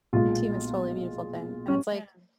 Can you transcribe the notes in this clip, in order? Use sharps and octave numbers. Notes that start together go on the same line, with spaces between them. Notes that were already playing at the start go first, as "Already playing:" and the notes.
B1 A#2 G#3 F4
C#4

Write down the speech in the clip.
Team is totally a beautiful thing. And it's like,